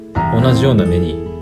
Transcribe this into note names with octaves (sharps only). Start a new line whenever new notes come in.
C2 A#5
C4